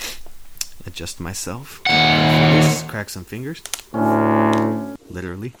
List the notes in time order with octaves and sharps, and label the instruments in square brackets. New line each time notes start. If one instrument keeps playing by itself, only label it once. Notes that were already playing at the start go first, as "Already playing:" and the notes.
[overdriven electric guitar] D#2 F#5
[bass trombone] D2 [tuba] A2 [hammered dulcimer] C#4